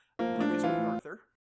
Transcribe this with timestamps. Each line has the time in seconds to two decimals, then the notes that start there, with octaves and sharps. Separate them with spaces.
0.19 F3 A#3
0.34 A2
0.41 D4
0.49 F3
0.63 E3 F4
0.77 A2